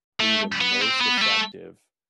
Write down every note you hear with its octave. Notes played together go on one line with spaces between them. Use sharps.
A3
B3
C4
B3
G3
A3